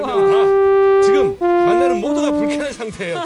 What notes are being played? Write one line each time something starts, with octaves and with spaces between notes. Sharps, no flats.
G4
F4
D4